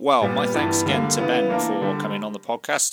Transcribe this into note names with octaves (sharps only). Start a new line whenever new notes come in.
A#2 G3 B3
G2 E3 G3 B3
D3 G3 A#3
C#3 E3 B3
E3 A#3 D4 A#4
D3 G3